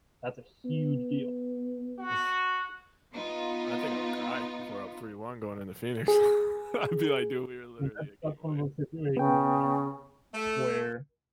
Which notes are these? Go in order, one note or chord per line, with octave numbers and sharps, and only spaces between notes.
B3
F#4
B3 D#4 F4
G#4
C#3 B3 G5
A3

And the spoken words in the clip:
that's a huge deal. Oh, I think I would cry if we're up three one going into Phoenix. I'd be like, dude, we were literally. that's one of those situations, you know, where